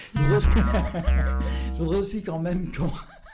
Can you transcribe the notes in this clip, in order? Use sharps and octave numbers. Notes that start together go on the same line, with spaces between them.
C#3
C2
C2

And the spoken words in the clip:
Je voudrais aussi, je voudrais aussi quand même qu'on.